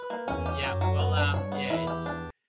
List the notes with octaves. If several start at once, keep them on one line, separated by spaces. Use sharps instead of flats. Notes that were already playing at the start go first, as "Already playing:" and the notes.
Already playing: B4
A#3
E2 C#4
G4
F#2 F#3
F#3
B3
D4
G2 C#5
B3
E2 E4
G4
D4